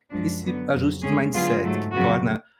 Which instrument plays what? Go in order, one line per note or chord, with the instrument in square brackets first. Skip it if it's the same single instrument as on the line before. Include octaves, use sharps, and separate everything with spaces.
[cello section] F#2 F3 G#3 D4
D3 F#3 B3
F2 C#3 F#3
A2 G#3 C#4 G#4
D3 F#3 B3 F4 G#4
G#2 F#3 A3
F2 C#3 F#3 B3 F#4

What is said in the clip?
esse ajuste de mindset que torna